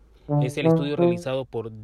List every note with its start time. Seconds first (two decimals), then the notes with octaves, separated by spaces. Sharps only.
0.30 D3
0.64 E3
0.98 F3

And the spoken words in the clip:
es el estudio realizado por